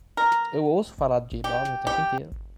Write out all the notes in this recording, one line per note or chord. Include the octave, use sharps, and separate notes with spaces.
A#4
G4
G4